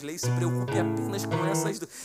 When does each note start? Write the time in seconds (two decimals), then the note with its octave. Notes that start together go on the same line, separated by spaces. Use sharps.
0.23 B2
0.68 A2 C#3
1.31 D#3 E3